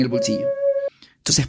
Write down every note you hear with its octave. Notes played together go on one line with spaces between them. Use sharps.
C#5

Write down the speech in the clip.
el bolsillo. Entonces,